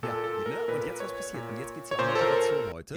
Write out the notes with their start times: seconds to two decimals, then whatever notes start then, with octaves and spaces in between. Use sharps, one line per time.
0.03 A#2 A4
0.24 A4
0.46 A#4
0.68 A#2 B4
1.00 C#5
1.34 A#2
1.91 C#5
1.98 A#2 C5
2.15 A4
2.21 A#4